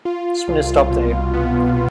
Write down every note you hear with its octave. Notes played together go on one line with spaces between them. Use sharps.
F4
C2
B2
B3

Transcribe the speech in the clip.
Just want to stop there.